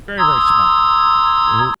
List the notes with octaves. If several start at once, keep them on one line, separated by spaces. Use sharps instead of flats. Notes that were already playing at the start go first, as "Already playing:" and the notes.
A#5 C6 D#6 E6 G#6